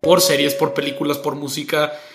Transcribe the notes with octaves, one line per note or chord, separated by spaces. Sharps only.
C#5